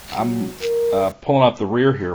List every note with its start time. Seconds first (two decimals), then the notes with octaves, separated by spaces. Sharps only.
0.17 F#3
0.62 A#4